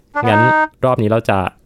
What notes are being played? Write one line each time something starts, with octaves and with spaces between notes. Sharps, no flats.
D4
B3
D#4